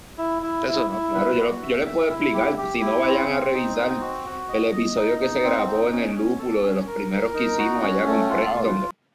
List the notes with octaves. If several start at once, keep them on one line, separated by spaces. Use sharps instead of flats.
E4
E4
E4
E4
B4
F#4
E5
E5
E4
G4
G4
E4
C4
C4
D#4
C4
F#4
F#4
D#5
D#5
D#4
D#4
C4
D#4
C#4
C#4
A4
C#4
A#4
A#4
D#4
F#4
C#4
A3
F4
F4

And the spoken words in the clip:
Eso. No, claro, yo, lo- yo les puedo explicar. Si no vayan a revisar el episodio que se grabó en el lúpulo de los primeros que hicimos allá con Preston.